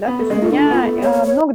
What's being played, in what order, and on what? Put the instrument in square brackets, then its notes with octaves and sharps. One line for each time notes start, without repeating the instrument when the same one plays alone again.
[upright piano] B3
A3
[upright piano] G#3 [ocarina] C#4
[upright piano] A3 [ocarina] F4
[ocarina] D4
[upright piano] A3
[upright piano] B3 [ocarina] F4
[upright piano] A3
[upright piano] B3 [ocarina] C#5
[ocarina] C#5
C#5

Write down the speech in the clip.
да, то есть у меня э, много